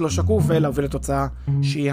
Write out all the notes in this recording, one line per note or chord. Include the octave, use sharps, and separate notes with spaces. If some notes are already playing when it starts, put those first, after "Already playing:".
F2
D3 G3 A3 A#3
B1
C#3